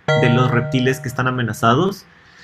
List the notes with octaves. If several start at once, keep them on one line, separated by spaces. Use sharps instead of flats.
D3 D#5 F6 B6